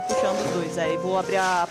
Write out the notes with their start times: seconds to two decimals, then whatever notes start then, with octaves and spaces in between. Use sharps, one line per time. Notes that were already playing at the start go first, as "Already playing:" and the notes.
Already playing: F#5
0.11 C5
0.17 C#5
0.44 C#3 F3 A#3 C5
0.84 C5
1.23 A#4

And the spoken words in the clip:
puxando os dois, aí vou abrir a